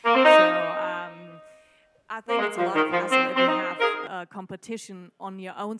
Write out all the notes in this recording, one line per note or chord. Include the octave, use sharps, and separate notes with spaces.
A#3
C4
D#4
A#3
G#3
F3
D#3
F3
C4
C4
D#4
A#4
G#4